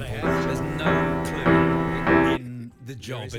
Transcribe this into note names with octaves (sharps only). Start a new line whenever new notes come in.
E2 C3 E3
E2 C3 E3
E2 C3 E3
E2 C3 E3